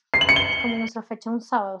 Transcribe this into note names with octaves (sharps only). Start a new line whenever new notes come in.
C7
F#7
C#7
G7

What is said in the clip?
Es como nuestra fecha un sábado.